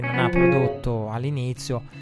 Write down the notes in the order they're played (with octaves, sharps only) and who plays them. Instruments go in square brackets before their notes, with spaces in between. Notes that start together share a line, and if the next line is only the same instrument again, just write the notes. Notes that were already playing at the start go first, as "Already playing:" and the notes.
[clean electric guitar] C#4
[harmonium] F3 [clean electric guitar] B3
[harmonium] F3
[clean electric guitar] C#4
[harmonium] C#3
F#2